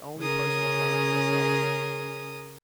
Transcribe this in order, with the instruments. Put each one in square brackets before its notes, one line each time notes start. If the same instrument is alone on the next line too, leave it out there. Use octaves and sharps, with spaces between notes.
[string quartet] C#3 C#4 G#4 A#4 D#6